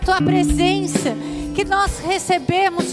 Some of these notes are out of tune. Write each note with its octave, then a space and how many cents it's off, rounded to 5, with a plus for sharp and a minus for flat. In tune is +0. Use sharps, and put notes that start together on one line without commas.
D#3 +0 D4 +0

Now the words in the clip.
tua presença que nós recebemos